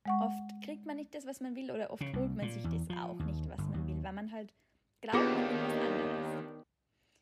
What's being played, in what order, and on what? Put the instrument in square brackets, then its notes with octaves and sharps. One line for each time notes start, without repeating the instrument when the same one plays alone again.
[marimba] G#3 F#5 C#6
[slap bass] C#3
C2
A#2
E2
F3
D#2
G1
D#2
[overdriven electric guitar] D#2 [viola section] D#3 D4 G4 [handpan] B3 [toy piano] F4 G#4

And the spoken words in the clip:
oft kriegt man nicht das, was man will, oder oft holt man sich das auch nicht, was man will, weil man halt glaubt, man will was anderes.